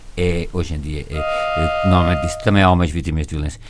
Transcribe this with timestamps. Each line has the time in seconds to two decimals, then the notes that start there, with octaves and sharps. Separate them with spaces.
1.16 D#5 F5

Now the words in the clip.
é, hoje em dia, é, é, normalmente diz também há umas vítimas de violência.